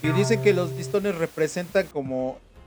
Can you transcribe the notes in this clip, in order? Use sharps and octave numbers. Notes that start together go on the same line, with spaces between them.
C3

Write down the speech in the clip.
Y dicen que los listones representan como